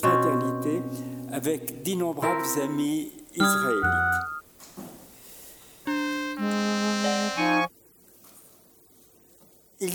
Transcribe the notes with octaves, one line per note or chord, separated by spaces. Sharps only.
B2 C4 C#4
C4 E4 A#4
G3 D#6 F6 G#6
F2 F#5
D4 C5
G#3 C4
D5 F#5
F3 D#4 G#5 C#6